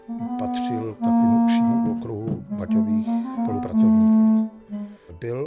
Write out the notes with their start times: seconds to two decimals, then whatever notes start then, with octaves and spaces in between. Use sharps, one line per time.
0.09 A#3
0.19 A#3
0.27 B3
1.01 A#3
2.50 G#3
2.68 A3
2.86 A3
3.05 A#3
3.23 C4
3.37 A#3
3.48 B3
3.72 A3
4.71 G#3